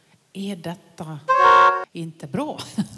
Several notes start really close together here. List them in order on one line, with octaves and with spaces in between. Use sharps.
C5 C#5 F#4 A#4